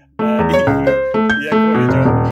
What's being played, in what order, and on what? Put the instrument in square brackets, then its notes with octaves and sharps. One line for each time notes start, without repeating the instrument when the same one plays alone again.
[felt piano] A3
E2
C#5
C#2
C5
A3
G6
A3
B2
F1
D#1